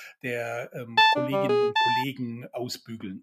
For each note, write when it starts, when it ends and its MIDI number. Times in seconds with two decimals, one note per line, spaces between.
0.97 1.14 81
1.15 1.27 62
1.32 1.46 55
1.49 1.67 68
1.76 2.01 81